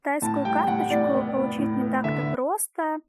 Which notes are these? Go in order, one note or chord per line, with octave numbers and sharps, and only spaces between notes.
A2 A5
G3 G5
A2 F#5
A2 D5
B3
B3
A2
B3
D3 E5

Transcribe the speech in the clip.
Тайскую карточку получить не так-то просто.